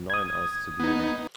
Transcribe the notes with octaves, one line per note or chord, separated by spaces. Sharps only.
D#6 G#6
B3 D#4